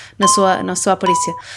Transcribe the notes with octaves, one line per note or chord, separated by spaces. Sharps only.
C6
B5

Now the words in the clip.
na sua, na sua aparência.